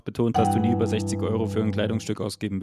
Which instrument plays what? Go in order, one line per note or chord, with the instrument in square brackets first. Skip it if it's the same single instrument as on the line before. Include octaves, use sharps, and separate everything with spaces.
[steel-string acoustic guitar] G2 E3 [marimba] F#5 G5